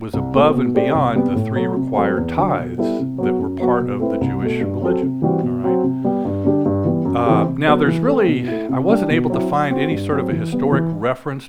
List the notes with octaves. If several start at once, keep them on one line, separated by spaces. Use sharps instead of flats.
C2
B2 A3 C4
B2
A3 C4 G4 D5
C2
C3 G3 B3
A2
F#3 A3
C3
F#3 A3 C4
E2
D3 F#3
B2
G3 B3 E4 A4
C3
F#3 B3 F#4
F#2
F#3 B3 F#4
B2
A3 C4 E4 B4
C2
B2 A3
G2
F#3 C4 F#4 A4
C3
E3 G3 C4 F#4
B2
F#3 C4 F#4
C3
G3 B3
G2
D3 G3 D4 G4
G2
E3 G3 B3
F#2
E3 A3 C4 G4
C3
F#3 B3 F#4 A4
E3
A3 C4
B2
A3 E4
C3
G3 D4
B2
F#3 C4 E4
F#3
C4 F#4
G2
F#3 C4
E3
G3 B3
E3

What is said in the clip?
was above and beyond the three required tithes that were part of the Jewish religion. All right? Uh, now, there's really, I wasn't able to find any sort of a historic reference